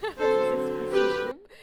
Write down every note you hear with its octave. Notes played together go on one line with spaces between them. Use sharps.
D3 F#3 C4 A4 C5
G4 B4